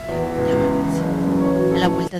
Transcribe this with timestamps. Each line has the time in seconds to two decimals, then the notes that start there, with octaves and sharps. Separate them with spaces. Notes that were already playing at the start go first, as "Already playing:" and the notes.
Already playing: E5
0.09 E2
0.23 E3
0.38 C#2
0.52 C#2
0.67 C#3
0.82 E3
0.97 F#1
1.12 F#1
1.27 F#2
1.41 E3 C#5
1.56 A1 F#4
1.71 A1 A4
1.85 A2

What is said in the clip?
la ya va espérese. a la vuelta